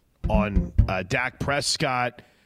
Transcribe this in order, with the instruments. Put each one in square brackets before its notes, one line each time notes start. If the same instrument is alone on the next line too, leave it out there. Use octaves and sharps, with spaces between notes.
[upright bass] F3
G3
F3
A#2